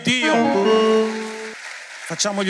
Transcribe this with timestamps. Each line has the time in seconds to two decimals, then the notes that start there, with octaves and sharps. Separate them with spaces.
0.23 D#4
0.33 A#3
0.44 C#4
0.54 G3
0.65 A3